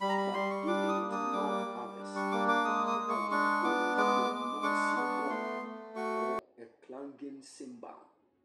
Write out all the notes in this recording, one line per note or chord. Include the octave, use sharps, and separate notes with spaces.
G3 B5
A#5
B5
G3 C6
C#6
D4 D6
D#6
A#3
D#6
G3 D6
G3
D4
C#6
A#3 D6
D6
G#3 D#6
D#6
G#3
C#6
D4 C#6
B3 D6
G#3 D6
G#3
D4 C#6
B3 C#6
A3 C6
A3
F#4 C#6